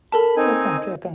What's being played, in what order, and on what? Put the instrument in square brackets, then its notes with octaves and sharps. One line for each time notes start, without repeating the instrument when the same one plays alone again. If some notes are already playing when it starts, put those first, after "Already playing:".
[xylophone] A4 A#4 A5 [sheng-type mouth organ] B5
[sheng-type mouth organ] C4 D#4 G#5